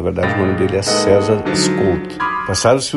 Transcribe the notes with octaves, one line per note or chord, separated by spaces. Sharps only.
D#1 G#3 F5 G5 A6 A#6
D#2 G#3 B3 A4 D#5 F#5
G#2 D3 F3 F#3
B5 C6 D6 D#6 F6 G#6